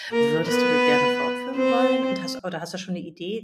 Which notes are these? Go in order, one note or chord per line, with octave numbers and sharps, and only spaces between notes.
A#3 A#4
B3 B4
C4 C5